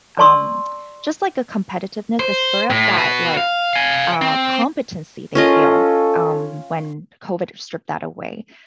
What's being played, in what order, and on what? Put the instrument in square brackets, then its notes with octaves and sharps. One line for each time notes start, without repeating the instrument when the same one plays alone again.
[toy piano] D5 A5 C6 C#6 E6
[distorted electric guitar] C5
A2
F#4 B4
F5
F5 G#5
C4
[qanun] C#4 F4 D#5 [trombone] A4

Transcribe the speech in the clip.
um, just like a competitiveness, the spur up that like uh, competency they feel um, when COVID stripped that away.